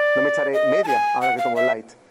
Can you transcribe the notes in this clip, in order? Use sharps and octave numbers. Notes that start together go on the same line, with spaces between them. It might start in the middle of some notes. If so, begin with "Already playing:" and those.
Already playing: D5
D#5
A5
G#5
F#5
F5
E5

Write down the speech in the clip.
No me echaré media ahora que tomo el light.